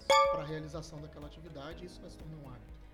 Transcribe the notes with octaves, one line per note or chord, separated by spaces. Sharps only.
C#5 A5 D6